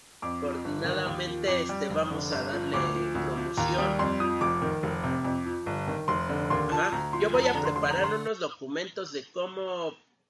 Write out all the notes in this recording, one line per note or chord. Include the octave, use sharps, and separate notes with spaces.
F2 D6
F3
G1
D#3
D#2
F3
F2 D6
G3
F1
D3
G1
F3
D2 D6
F3
D2
F3
D#2 A#5
G3
F2 C6
F3 D#6
F1 D6
D#3
F1
C3
F2
F3
G1
D#3
F1 C6
D3
D#2 C6
F3 A5
D2 A#5
F3 C6
F1 A#5
A5
D3 A#5
C6
F1 C6
A#5
D3
C6